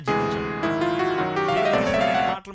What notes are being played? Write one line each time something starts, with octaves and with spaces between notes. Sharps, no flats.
D2 C3 E3 G#3 G#4
A#1 G#2 D#3 E4
F4
F#4
F#2 D#3 F#3 F#4
G4
F5
E5
D#5
C#2 B2 F#3 A3 C4 D5
C#5
E5
F5
F#5